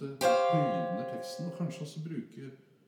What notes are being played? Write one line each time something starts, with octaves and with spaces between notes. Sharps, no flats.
G4 C5 C#5 F5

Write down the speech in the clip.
det høyner teksten. Og kanskje også bruke